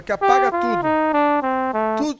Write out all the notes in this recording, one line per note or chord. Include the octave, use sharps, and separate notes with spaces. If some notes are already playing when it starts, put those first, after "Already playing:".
G4
F4
D#4
D4
C4
A3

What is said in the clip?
que apaga tudo. tudo.